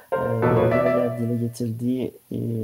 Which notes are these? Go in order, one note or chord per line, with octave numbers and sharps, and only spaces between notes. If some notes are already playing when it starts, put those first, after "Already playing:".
A#4 C5
E2 B2 F#3 A#3 A4 B4
B4 C#5
D5 E5
D5 E5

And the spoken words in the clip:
e, yer yer dile getirdiği e,